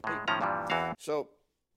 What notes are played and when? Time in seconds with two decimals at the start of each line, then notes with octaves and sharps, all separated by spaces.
0.04 A2 G#3
0.28 A2 D#3 F3 C#4 A#5
0.41 G2 A#2 E3 F3 G3
0.70 E2 E3 C4 F#4 F5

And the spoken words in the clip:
people. So,